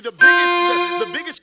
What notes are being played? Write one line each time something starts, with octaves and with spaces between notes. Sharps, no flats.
F4 G6